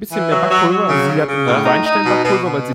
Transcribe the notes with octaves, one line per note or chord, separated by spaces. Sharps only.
E3
F#3
F#3
F#3
C#3
C#3
C#3
A2
D#4
D#4
B2
B2
B2